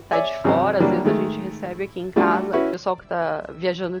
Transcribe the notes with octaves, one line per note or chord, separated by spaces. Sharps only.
C#5 D5 E5 G#5
G#1 C#3 F#3 C4 C5
E3 F#3 G3 A#3 D4
D#3 G#3 A3
G3 A3 D4 F4 F#4 A4
C#4 E4 F#4 B4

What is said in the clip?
tá de fora, às vezes a gente recebe aqui em casa pessoal que tá viajando